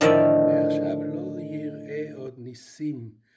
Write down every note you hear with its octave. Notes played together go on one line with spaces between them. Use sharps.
A2 D3 D#3 F3 D5 E5